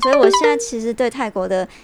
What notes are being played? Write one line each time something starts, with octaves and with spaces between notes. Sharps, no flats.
C6
D5
G4
B5
A#4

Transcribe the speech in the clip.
所以我现在其实对泰国的